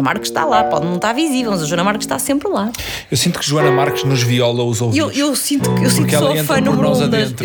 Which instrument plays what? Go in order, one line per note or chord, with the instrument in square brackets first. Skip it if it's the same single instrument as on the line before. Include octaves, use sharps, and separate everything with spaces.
[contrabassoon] A#2
[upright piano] D5 F#5 F#6
[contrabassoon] A1
[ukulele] F#4 G#4 A#4 B4
[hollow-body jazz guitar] B2 F#3 A4 B4
E2 A2 G#3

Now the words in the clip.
Marques está lá, pode não estar visível, mas a Joana Marques está sempre lá. Eu sinto que Joana Marques nos viola os Eu, ouvidos. eu sinto que eu sinto que sou a fã número um adentro.